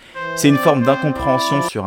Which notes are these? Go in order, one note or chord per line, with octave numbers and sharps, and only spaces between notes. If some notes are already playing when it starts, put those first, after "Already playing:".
E3 C5
C4 D5
C4 C5
E4 D5
F3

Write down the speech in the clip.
C'est une forme d'incompréhension sur